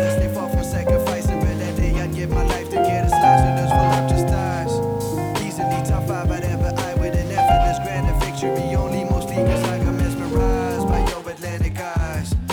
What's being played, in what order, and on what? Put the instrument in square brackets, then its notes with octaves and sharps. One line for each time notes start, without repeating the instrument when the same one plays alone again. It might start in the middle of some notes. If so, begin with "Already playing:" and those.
Already playing: [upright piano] G#2 [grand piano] C#5
[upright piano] C4
[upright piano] G#3 [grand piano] C5
[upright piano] D#3
F2
A#3
[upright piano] F3 [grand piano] F5
[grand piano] G#5
[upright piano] C3 [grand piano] G5
[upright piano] C3 [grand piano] G#5
[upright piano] F4
A#3
D#3
[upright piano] C3 [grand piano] G5
[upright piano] F4
C4
F3
[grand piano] G5
[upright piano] C#3 [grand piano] F5
[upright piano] C#3
C4
G3
[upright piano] A#2 [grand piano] C#5
[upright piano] C#4
A#3
G3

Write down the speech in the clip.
to stay far from sacrificing, but that day I'd give my life to get a slice of those voluptuous stars. Easily top five I'd ever eye with an effortless grand victory. Only mostly cause I got mesmerized by your Atlantic eyes.